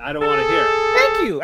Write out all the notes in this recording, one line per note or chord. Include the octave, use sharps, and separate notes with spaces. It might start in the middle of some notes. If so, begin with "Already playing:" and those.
G#4 A4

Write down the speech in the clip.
I don't want to hear it." Thank you.